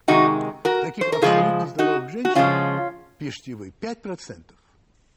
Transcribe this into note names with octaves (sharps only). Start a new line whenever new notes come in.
C3 D#3 G#3 D#4 F#4
F#4 A#4
C5
A#4
C#3 F3 G#3 F4 G#4
D#4 F#4
F#4
C#3 F3 G#3 C#4 F4